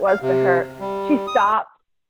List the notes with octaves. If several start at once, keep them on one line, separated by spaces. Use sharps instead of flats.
F5
C3
G3
D#6